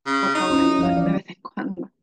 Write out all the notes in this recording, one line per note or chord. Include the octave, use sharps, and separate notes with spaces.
C#3
D#4
C#4 E4
F3 D#5 F5
E3 F3 D5